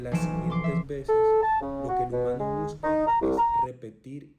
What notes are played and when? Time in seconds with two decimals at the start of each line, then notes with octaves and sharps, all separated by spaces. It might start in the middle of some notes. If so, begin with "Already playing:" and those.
0.11 B1 E3 F3 A3 D7 E7
0.50 C6 D6 C7
0.64 E5
1.09 A4
1.42 A5
1.61 C#3
1.88 F#4
2.12 B2
2.39 G#3
2.83 D#4
3.07 A#5
3.21 C2
3.38 A#5